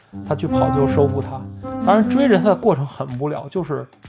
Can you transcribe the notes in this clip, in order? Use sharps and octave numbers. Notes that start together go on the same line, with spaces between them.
G2
E2 B2 C4
G2
G2
G2 C4
G2 B3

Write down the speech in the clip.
它去跑，最后收服它。当然追着它的过程很无聊，就是